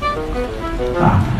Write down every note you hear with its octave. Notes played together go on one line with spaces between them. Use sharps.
D5
D#3
B3
A2
E4
B2
F3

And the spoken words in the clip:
啊，